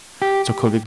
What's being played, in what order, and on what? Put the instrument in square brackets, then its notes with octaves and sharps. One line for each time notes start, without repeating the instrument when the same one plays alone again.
[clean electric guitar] G4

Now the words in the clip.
Cokolwiek